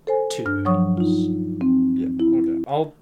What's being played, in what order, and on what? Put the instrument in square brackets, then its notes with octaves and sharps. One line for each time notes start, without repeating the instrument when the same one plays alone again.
[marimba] A4 C5 G#5
G2 D4 F6
F3 F#3 C#5 C#6 D#6
D#4 F4
C4
E4